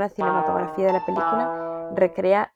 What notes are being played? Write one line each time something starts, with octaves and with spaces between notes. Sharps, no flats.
D#3
A5
E3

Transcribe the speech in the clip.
la cinematografía de la película recrea